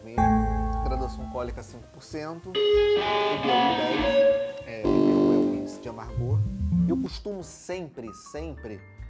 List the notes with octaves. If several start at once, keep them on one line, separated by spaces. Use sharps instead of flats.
A1 D#2 A3 G5 G#5 C#6
G#4
G3 G#5
A#3 F#5
D#4
D3 A#3
C#5
G1
B2
G#2
G3
D#2
F3
C4